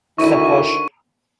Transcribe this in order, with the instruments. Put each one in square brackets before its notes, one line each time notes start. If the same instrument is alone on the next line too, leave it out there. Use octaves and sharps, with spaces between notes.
[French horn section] D2 D#3 [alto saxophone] E4 [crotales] C#6 D#7